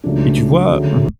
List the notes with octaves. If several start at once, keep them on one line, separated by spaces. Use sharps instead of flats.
C#2 C#3 F#3 A3 D4
D2 C#3 F#3 A3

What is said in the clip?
Et tu vois, Mhm.